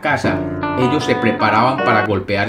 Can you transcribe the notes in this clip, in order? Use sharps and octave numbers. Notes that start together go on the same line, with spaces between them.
F#2 D3 F3
D4
B3
B3
D#4
F#3 D4 F4 F#4 A#4 D5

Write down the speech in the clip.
casa, ellos se preparaban para golpear